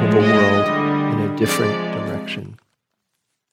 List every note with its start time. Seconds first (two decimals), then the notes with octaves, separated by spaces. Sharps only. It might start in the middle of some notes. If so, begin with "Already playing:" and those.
Already playing: A2 F3 G#3
0.21 D#5
0.61 D3 G3
1.42 C3 F3 G#3 D5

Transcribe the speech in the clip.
of a world in a different direction.